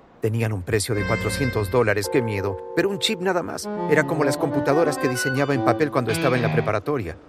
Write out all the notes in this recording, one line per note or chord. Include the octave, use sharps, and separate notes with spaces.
A1 F#2 C5
F#4 A#4 C5 A5
G#3
F3
C#3
D3
E3
D4
F#4
C4
C5
F#6
D6
A2
E3
D#2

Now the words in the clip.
Tenían un precio de 400 dólares, qué miedo, pero un chip nada más. Era como las computadoras que diseñaba en papel cuando estaba en la preparatoria.